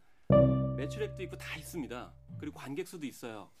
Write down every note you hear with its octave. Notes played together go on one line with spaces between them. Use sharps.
C2 D5